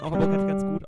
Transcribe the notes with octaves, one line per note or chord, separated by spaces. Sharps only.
G3